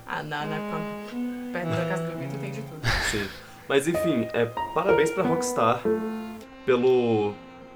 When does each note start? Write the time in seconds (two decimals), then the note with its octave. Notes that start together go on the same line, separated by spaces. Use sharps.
0.40 G#3
1.12 B3
1.63 E3
2.18 C#3
3.94 D#5
4.57 A#5
4.89 A#4
5.25 B3
5.85 A3